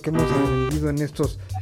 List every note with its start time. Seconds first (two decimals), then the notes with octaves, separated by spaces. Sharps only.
0.15 B2 G4
0.29 B2
0.35 C#3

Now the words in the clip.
que hemos aprendido en estos,